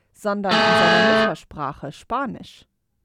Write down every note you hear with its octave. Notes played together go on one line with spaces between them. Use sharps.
A3 G#4